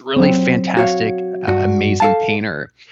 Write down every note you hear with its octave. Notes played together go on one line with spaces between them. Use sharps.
F#3 C4
F#4 C#5 F5
G2 F#4
A4 F5 A5